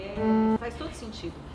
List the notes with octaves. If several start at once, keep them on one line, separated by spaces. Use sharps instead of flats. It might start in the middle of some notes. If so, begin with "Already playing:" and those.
A3